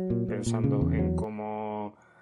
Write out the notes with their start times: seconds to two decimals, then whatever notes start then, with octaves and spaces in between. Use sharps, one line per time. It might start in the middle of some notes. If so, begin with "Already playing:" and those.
Already playing: F#3
0.10 A#2
0.28 A#2
0.46 A#2
0.64 C#3
0.81 E2
0.99 F#3